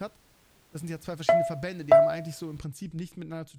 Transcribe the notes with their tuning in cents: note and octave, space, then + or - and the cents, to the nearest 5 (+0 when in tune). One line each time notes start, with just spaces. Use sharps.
E5 +30
E5 +5